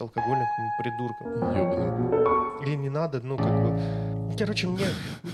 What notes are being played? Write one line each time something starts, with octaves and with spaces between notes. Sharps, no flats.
G#5
A#3
F2
C#5
A#1
B2
A4
C#6
A1 C#3 D5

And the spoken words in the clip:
алкоголиком и придурком. Ебаным. Или не надо, ну, как бы... Короче, мне,